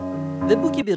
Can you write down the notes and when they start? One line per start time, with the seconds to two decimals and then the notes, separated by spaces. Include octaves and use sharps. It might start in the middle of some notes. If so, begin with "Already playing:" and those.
Already playing: F#2 D#5
0.12 D#3
0.41 F#2